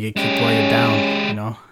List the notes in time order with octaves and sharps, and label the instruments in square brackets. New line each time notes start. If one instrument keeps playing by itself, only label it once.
[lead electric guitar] G#3 G4 [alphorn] C#4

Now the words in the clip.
get kicked while you're down, you know.